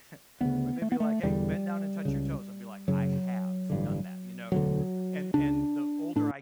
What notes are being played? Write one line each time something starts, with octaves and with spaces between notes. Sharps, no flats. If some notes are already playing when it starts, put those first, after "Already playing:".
D2 C#3 B3
A3
B3
A3
E1 E2 D3 G3
C#2 C#3
F#1 F#2 C#3 F#3
A1 G2 D3
E1 D2 D3 F#3
C#2 C#3 D4
A2 D4